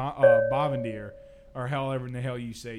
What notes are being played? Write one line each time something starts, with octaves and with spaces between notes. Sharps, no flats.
C#5 D5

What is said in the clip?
uh, Bonaventure or however in the hell you say.